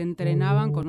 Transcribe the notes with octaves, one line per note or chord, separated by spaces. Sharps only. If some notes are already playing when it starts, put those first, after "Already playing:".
D3
C#3
C#3
D3